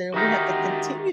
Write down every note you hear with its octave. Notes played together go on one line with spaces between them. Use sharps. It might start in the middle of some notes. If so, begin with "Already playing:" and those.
D#3 D#4 F#4 G4 E5 F#5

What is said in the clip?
and we have to continue